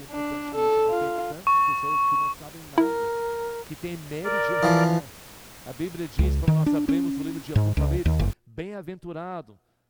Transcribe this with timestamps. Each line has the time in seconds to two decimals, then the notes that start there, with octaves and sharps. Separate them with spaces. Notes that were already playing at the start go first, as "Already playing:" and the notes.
0.11 D4
0.55 A4
0.90 F4
1.47 C#6
2.78 E4 A#4
4.24 A#4 D5
4.63 E3 F3
6.19 C#2
6.48 D#3
6.66 D4
6.89 C#4
7.56 G#2
7.77 C#2
8.06 D#2
8.19 F#1